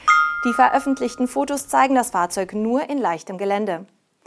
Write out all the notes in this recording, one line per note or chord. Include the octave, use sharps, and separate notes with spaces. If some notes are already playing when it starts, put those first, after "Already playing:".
D#6 F6 C7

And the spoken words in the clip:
Die veröffentlichten Fotos zeigen das Fahrzeug nur in leichtem Gelände.